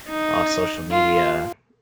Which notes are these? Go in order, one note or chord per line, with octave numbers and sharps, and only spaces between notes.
D#4
F4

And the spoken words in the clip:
off social media